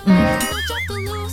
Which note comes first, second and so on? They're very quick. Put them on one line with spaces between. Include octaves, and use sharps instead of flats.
D#4 C#4 C4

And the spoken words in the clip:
嗯，